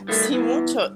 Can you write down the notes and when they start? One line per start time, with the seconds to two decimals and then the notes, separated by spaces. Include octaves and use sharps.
0.08 D#3 A3
0.30 E2 E3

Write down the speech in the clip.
sí, mucho.